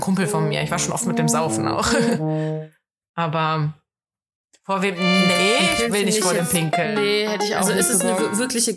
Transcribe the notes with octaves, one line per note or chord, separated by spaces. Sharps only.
G#3
D2
A#3
A2
A#3
D#3
D5 F5
F#4
B3
G4
F5
C#4
F#3
G#4
A#3
F4
C#5
D#3